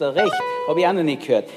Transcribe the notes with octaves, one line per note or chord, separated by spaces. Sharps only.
F#5
D#5
F#5
B4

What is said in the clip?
er recht. Habe ich auch noch nicht gehört.